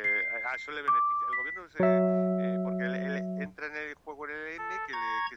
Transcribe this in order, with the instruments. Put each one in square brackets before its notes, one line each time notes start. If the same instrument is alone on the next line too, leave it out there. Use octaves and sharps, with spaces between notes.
[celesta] C7
D6
B6
[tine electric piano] F#3 E5
[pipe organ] A4
A#5 C#6 G#6